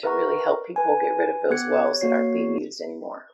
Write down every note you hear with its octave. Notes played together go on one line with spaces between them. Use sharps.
A#4 B4 E5 F#5 A#5 C#6
B4 G#5
B3 G4 F#6 G#6 C#7
C#5
A#3 F#4 C#5 C7